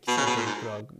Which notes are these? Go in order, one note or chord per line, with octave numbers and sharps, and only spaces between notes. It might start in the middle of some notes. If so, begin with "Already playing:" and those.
B2
C#3
B2
A#2
G#2